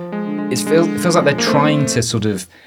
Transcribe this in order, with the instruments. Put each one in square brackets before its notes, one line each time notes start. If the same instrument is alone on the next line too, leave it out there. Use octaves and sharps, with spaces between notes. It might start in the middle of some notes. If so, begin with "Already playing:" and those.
Already playing: [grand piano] F3
[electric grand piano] G#3
[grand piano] D3
[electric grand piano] G#3
[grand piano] D3 [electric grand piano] G#3
[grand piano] F3
[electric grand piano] A#3
[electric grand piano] A3 [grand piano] C4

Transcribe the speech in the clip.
it feels it feels like they're trying to sort of